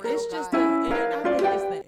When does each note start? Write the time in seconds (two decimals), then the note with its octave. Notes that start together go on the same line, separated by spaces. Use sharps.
0.04 A#4
0.52 C#4 E4 G#5
0.90 A#4 B4 C#5 F5
1.24 C#4 F4 D5
1.41 G4 B4 D5 G5